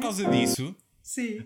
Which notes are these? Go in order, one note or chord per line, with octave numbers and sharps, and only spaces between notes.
A#2 G3 C4 F4